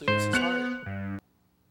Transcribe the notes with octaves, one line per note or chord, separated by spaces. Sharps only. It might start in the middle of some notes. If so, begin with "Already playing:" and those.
G#2 C5
B3 F#6 C#7 F7
G2